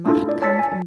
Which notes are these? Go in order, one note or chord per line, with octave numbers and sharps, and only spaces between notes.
A3 D4 E4 F4 A4
D5
C#5 A5 E6 A6 B6 C#7
G#5